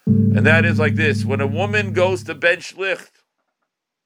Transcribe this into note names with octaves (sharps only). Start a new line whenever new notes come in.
G#2 C#3 G3 A3